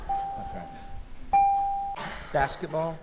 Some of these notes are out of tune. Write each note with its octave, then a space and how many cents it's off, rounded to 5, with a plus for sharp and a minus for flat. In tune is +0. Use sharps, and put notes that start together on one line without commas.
G5 +10
G5 +25